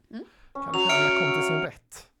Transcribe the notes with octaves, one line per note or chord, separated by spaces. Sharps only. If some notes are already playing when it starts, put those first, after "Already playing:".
C#4
F#3 C#4 F7
E5 F6 C#7 D7
F5